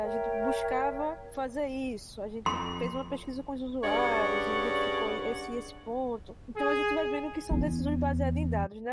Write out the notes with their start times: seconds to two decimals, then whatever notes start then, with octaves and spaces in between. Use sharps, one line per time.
0.02 A#4 C#5 E5 G5
2.46 F2 C6
3.84 G2 C#3 C#5 D5 F#5
6.57 G#4
7.51 E2